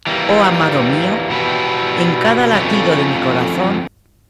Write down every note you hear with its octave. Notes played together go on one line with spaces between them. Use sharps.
E3 G3 A#3
B2 G3 B3 E4
F2 D3 F3 A3 C#4